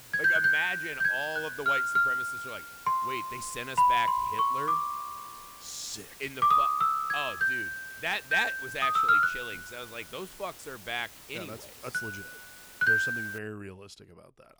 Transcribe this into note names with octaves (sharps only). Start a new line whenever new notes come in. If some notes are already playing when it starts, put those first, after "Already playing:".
G#6
G6
F#6
G6
G6
G#6
F#6
F6
F6
C6
B5
C6
C#6
D6
D6
D#6
E6
G#6
G6
G6
D#6
E6
F6
F#6
F#6
F#6
G6